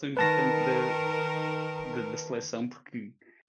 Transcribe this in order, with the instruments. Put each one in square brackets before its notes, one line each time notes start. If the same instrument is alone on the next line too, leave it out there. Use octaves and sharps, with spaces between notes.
[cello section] D#3 A#4 [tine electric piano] B4 A5 A#6